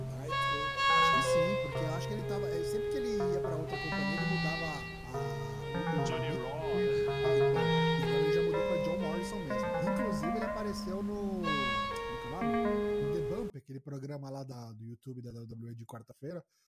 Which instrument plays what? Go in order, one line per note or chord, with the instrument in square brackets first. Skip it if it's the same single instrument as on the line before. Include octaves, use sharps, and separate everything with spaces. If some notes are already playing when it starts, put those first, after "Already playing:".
Already playing: [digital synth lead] C3
[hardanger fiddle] C#5
C#5
[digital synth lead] E3
E3
C3
[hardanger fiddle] C5
[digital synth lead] C3 [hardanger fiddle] A#4
[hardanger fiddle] G#4
[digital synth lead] C#3
C3
[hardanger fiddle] G4
[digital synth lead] G3
E3
[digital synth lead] C#3 [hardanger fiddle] A#4
[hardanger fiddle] A#4
[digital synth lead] F3
E3
C#3
C3
[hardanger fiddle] G#4
[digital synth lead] C#3 [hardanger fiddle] G#4
[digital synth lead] C3
C#3
[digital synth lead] E3 [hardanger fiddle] A#4
[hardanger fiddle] G#4
[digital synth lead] G3 [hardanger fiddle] C5
[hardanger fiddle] A#4
[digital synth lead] G#3 [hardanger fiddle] C5
[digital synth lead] F3
E3
G3
G#3
A#3
G3
G#3
[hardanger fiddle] C#5
A#4
[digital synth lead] A#3 [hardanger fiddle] G#4
[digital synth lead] A#3
G#3